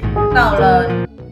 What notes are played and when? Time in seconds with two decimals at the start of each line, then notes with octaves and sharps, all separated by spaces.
0.03 A#1 G#2 D#3
0.16 G#4
0.30 G#1 F#2 D3
0.58 D#2 D3 F#3 B3 A#4
0.87 A#2 F3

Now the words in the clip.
到了。